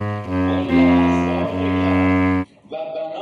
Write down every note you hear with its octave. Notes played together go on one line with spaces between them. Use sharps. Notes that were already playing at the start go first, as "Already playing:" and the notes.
Already playing: G#2
F#2
F2 C4
F#2